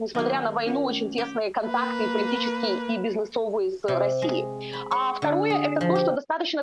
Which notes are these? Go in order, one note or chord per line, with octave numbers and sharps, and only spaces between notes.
D#3 F#3 A#3 B3 F#4
C#4 F4 A#4 F5
A3
G4
A#3 B4
C3
G#3
B5
C#5
D3
G#4
F3
G4